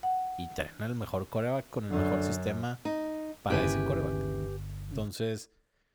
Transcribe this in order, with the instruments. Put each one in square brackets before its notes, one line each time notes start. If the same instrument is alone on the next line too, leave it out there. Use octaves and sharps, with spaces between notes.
[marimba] F#5
[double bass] F#2 [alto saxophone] D3
[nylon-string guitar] D#4
[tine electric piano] G1 [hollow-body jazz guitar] D#2 C#3 E4 [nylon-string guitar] G4 B4 G#5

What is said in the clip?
y traen al mejor coreback con el mejor sistema para ese coreback. Mm. Entonces,